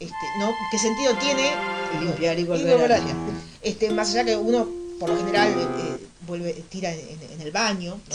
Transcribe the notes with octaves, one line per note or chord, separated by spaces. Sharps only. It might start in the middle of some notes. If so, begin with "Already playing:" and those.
A5 C6
F3 G3 F5
E2 E3
F4
F3 F4 G#4
C3 B3 G#4 D6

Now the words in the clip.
Este, ¿no? ¿Qué sentido tiene Limpiar y volver a- limpiar? Este, más allá que uno por lo general eh, eh, vuelve, tira en, en el baño, ¿no?